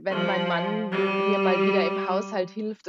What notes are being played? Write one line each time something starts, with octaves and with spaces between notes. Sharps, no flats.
F3
G3